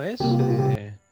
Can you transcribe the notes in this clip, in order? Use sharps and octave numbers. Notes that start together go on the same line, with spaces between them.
C3 G3 A#3 G4
F4
G4
F4
C3 G4